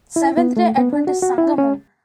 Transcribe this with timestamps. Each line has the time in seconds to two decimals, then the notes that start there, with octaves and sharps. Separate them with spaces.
0.16 E4
0.37 B3
0.57 A3
0.78 B3
0.93 D4
1.07 F#4
1.22 F#4
1.38 E4
1.58 C#4